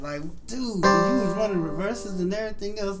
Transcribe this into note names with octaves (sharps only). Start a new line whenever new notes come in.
G3 C5 D5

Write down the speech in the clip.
Like, dude, and you was running reverses and everything else.